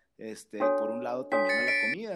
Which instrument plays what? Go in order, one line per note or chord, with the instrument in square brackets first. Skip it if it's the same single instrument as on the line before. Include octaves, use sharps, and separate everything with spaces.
[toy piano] D4 F#4 A4 C#5 G#5
[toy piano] D4 F#4 A4 C#5 G#5 [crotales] B6
[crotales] A6 C#7
B6 D7